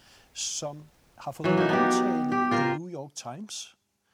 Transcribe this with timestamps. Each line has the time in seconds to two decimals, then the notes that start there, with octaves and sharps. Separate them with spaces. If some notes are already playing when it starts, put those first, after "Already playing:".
1.44 E3 F#3
1.57 A#3 D#4
1.69 B3 G4
2.32 G4
2.51 F4 A#4 C5